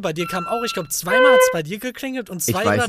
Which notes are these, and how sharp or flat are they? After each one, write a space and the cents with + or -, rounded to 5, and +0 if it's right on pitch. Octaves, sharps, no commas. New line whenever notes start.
E6 +40
C5 -45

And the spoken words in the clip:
Bei dir kam auch, ich glaube, zweimal hat es bei dir geklingelt und zwei oder